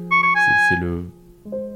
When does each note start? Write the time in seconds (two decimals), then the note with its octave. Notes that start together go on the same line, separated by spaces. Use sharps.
0.11 C#6
0.23 C#6
0.35 G#5